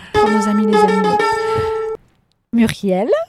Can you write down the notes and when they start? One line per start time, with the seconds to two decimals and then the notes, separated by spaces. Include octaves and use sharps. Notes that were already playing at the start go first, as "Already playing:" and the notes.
0.14 G#4
0.26 A4
0.73 G#4
0.88 A4
1.04 G#4
1.19 A4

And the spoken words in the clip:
pour nos amis les animaux. Muriel,